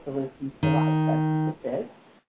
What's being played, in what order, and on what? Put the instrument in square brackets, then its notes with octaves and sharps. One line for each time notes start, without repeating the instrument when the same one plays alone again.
[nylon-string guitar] D#3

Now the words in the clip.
Solutions for Life. That's what this is.